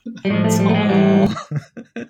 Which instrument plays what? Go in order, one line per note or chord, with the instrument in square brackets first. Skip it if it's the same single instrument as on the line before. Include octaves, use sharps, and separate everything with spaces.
[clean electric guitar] G3
A2 F3 G#3
A3
G3
A3
G#3
G#2 E3 G3